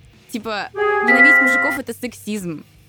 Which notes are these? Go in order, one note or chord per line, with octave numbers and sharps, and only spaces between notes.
G4 G#4
C4 F5 B6